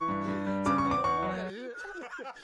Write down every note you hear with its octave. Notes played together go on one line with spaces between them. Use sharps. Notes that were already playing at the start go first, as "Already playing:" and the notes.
Already playing: E3 C#6
G2
G2
G3
C#3 D6
C#6
E2
D6
E2 C#6
F#3